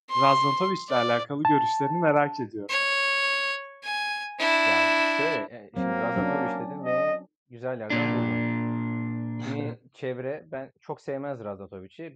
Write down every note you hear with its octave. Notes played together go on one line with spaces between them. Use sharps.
C6
D5
A5
C#5
G#5
D4 E4
F#3 A#3 C4
F#3 C#4 D4
D#5
A#2 D4